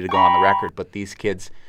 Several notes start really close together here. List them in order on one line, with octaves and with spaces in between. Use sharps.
G5 C#6 A#5 B5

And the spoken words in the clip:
to go on the record, but these kids